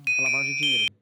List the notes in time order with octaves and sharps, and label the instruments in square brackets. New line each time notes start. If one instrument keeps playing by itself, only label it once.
[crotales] D#7
D7
G7